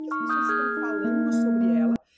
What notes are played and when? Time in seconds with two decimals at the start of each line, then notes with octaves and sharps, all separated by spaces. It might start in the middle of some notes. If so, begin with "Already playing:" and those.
Already playing: D#4
0.11 C#6 F6
0.20 A#3
0.29 D#6 G6
0.49 G#4 F6 G#6
0.77 D#4
1.04 A#3
1.33 A#3
1.61 A#3